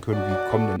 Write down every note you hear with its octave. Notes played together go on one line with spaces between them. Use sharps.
F#4 D5
D5
A4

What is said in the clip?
können, wie kommen denn